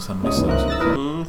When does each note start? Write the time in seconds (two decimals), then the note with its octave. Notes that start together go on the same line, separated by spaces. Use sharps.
0.23 C#2 C#5 D#6
0.35 G2 E3 D#4
0.47 C2 A#4 C5 E5 F#6
0.68 E6 A6 A#6
0.80 A#2 E4 A#4 B4 D#6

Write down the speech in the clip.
sedan vissa och så. Ja. Mm,